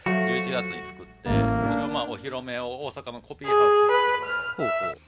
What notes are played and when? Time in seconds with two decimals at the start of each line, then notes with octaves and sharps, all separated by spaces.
0.06 F3 F#3 A3 F#4
1.26 A1 A#3
1.64 D4
3.47 G#4
3.91 B4
4.25 F6
4.61 E5